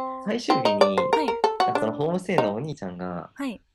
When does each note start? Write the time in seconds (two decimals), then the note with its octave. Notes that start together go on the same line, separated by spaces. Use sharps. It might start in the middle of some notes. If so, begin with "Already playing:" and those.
Already playing: C4
0.50 C4
0.65 D#4
0.81 D5
0.98 C5
1.13 A#4
1.28 A#4
1.44 A4
1.60 F#4
1.75 D4
2.38 D#4